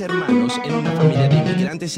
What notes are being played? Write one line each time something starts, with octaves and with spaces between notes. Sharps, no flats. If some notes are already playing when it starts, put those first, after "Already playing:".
F#4
B3
B3
A#3
E3
D#3
C#3
D#3
F#3